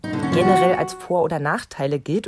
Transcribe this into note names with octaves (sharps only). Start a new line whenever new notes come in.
D#4
D3
C#4
F3
F#4